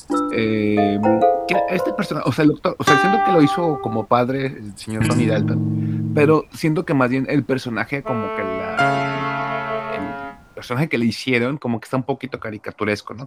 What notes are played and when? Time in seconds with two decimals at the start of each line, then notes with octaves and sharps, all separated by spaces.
0.10 D4 F4 B4 E6
0.77 A4 D#5 F5
1.03 E4 B4 C5 F#5 G5 A#5
1.21 G#4 A4 C5 F5
1.53 D5 D#5 F5 G#5 A#5 B5
1.78 B4 C5 B5 C6
2.87 G4
5.00 A2 D#3
8.05 A3
8.78 C#3 F5 F6